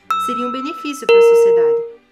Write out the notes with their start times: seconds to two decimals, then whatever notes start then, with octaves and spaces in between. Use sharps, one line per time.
0.11 E6
1.09 A#4